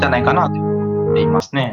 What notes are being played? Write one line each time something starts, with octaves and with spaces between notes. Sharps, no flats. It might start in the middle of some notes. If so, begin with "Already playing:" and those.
Already playing: G#4
G#2 D#3 G#3
G#4
F#2 D#3 A#3 A#4